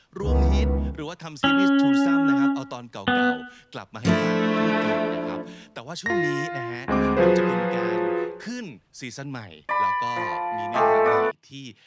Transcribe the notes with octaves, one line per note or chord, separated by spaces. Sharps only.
C#2 D#3 E3 B3
C#4
B3
F3 A3 D4 E4
F4 A#6
D2 G#3 C4 D6
F3 F#3 F4 G#4 B4 C5
D5 B5
F3
G#3 A3 G4 A4
B3 D5 F#5